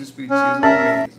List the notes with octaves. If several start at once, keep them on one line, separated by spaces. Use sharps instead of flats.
C#4
C#4 A#4 E5